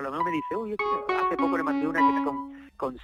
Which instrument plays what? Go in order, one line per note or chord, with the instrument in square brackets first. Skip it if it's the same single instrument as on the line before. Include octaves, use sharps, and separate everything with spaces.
[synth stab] B5
[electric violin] G#4 [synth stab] C#6
[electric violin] F#4 [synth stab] C#6
[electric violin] C#4 [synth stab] C#6
[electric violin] C#4
[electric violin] C#4 [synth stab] B5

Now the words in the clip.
a lo mejor me dice, uy, hace poco le mandé una que era con, con